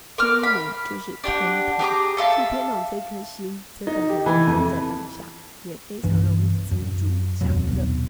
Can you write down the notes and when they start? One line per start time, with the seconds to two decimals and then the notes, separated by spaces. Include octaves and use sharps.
0.18 A#4 D6 F6
0.43 B5
1.24 D4 G4 F#5
1.79 G4 G#4 A#5 D6
2.17 A4 E5 F5 A5
3.87 D#4
4.09 G4
4.26 E3
4.47 F2
6.04 B1 G2 E3
6.71 F#2
7.41 D#1 F2 B2 F#3
7.67 D#1 B1